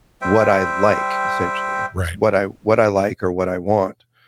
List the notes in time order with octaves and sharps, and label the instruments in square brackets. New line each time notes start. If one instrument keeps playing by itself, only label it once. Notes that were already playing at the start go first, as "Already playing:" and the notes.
[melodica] G3 C5 E5 G5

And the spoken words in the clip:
what I like, essentially. Right. What I what I like or what I want